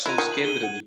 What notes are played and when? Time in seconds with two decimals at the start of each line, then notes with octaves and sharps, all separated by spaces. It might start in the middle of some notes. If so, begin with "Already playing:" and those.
0.06 E4 F4 D#5 A#5 F#6 G#6 D#7
0.18 D#3
0.32 F#7
0.44 G#4 D#7 G7
0.63 F#5